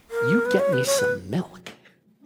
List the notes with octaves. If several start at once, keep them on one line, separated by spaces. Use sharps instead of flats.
A#4
B4
C#5
B4
C#5
B4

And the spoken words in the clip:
You get me some milk,